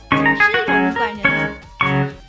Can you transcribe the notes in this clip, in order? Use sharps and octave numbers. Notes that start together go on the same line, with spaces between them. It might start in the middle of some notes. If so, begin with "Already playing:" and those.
D#3 G#3 C#4 C#6
A#5
G#4
F#4
F#3 C#4 G#4
A#4
D#3 G#3 C#4 C#5
C#3 F#3 C#6